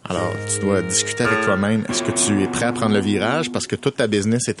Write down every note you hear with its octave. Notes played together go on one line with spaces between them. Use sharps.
G#2 A#4
A2 G#4 F6
B3 F4 F#4 C#5